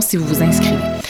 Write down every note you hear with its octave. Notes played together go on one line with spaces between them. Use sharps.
E2 B2 G#3 E5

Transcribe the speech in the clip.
si vous vous inscrivez.